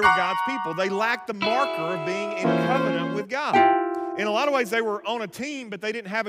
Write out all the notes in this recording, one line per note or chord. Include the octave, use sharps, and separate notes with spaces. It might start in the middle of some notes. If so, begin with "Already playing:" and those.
F#5 A#5 C#6 D6 F#6 C7
E4 F#4 G#4 E5
E3 A#3 C#4 F4 C5
E4 F4 G4 G5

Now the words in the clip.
were God's people. They lacked the marker of being in covenant with God. In a lot of ways, they were on a team, but they didn't have